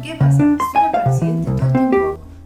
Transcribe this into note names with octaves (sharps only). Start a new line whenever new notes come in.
C#3
D4
C6
G#5
F5
C3
E3
C2
C3
C4
G4